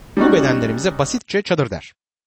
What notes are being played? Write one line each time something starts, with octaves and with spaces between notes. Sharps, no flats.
G3 C#4 D#4 F#4